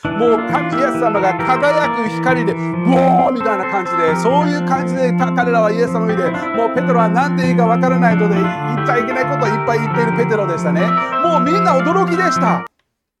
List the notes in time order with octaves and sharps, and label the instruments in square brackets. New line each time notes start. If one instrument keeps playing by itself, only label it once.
[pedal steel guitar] E3 D4
E4
A#3
D4 F4
E3
D4 F4
A#3 E4 G4
E3
A4
E3 A#4
F4 A4
E3 G4 A#4
C5
E3 A#4 D5
A#3 A#4 D5
E3
E3
E3
F3
C4
C4
C4 A4 C5
C4 A4 C5
C4 A4 C5
F3 G4 A#4
F3
D4 F4
C4
F3
F3
C4
F3
C4
F3
C4 G4
F4
E4
C4 D4 F4
E4
C4
F3 D4
C4
F3
F3
C4
F3
F3 D4
A3 E4
D4 F4
D3
A3 E4 G4
A3
F4 A4
D3
A4
A3 G4 A#4
D3
A#4
A4
F3 G4 A#4
D3
A3
F3
C4 D5
E5
C4 A#4 D5
C5 E5
F3
F3 C5 E5
F3
D5 F5
F3
F5
C4 C5 E5
F3
A#4 D5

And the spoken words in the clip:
もう神イエス様が輝く光で、ボーみたいな感じで、そういう感じで彼らはイエス様を見て、もうペテロは何でいいかわからないので、言っちゃいけないことをいっぱい言っているペテロでしたね。もうみんな驚きでした。